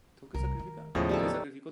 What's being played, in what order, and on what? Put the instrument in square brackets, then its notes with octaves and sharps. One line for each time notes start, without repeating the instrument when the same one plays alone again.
[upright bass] C2 G3 [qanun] A#4
[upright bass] D#3
[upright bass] D#2 B3 [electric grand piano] A2 C#3 F3 [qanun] G#4 C#5 D#5
[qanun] G3 D#4 A4